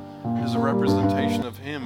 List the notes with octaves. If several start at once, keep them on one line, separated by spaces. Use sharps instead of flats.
A#2
A#2
A#3
G3
G2
G2
A#3